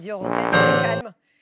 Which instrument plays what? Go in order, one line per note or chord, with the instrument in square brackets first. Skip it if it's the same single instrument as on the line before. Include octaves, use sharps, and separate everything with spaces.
[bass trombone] A#1
[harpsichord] A1 A#5 [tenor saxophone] D3 [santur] C5